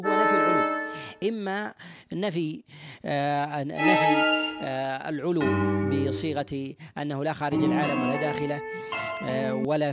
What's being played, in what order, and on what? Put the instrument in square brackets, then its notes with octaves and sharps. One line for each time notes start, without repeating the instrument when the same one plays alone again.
[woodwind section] G#3 D4 D#4 A4
[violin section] D#4 A4 G#5 E6 B6
F6
[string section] G2 [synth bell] D#4 G4
[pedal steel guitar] D#3 F#3
B3 C5 C#5 E5
A4
E5 F5 C6
A3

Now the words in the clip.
هو نفي العلو. إما نفي آه نفي آه العلو بصيغة أنه لا خارج العالم ولا داخله آه ولا